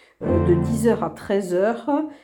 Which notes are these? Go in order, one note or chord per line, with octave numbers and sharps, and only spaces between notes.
F2 D3 A3 C4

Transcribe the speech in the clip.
euh, de 10h à 13h,